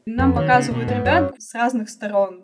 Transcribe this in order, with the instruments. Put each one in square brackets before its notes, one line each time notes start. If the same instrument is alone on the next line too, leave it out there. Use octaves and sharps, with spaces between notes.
[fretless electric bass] F2 [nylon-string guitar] B3
[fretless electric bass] D#3 [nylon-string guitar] F#3
[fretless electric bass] C#3 [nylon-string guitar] D#4
[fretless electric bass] B2 [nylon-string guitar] D#3
[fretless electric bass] G#2 [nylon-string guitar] B3
[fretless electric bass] F#2 [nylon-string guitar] F#3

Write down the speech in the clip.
Нам показывают ребят с разных сторон.